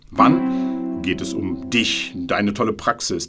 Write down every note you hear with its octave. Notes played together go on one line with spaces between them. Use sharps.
F#3 C4 E4